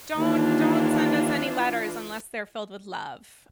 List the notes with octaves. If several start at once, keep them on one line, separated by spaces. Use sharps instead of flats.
D#2 E3 D4 F4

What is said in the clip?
Don't don't send us any letters unless they're filled with love.